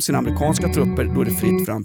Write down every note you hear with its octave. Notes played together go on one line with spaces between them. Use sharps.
B2 F#3
E2 D3 D4
B2 D3 F#3 D4
E2 F#3 F#4
B2 F#3
E2
B2 F#3
F#2 F#3 F#4
E3 F#3 F#4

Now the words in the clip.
sina amerikanska trupper, då är det fritt fram